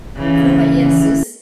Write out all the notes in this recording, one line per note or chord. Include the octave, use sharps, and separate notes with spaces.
C#3 E3
C#3 E3